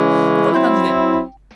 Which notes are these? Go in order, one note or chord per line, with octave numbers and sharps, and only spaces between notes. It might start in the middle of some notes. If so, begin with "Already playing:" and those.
Already playing: C#3 E3 G#3 C#4
F#3 C4 E4